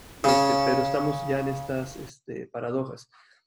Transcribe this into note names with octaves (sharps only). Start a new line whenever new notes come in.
C#3 C#4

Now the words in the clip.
este, pero estamos ya en estas este, paradojas.